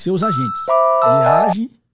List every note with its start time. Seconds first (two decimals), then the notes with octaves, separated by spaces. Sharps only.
0.23 E6
0.68 C5 E5 B5 D6
1.02 A#4 E5 A5 E6
1.26 D5 D#5 F#5 G#5 A5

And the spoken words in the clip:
seus agentes. Ele age